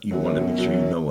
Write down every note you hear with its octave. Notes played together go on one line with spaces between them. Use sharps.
F#2 F#3
B2
F#3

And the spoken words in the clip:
you want to make sure you know